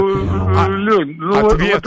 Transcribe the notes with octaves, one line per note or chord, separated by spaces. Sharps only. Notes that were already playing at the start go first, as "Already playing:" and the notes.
C#3
G2
F2
G2
F#2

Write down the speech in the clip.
Ну, А- Лень, ну, ответ.